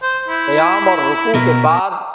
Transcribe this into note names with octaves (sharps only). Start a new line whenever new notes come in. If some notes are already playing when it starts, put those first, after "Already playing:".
C5
E4
B2 A#4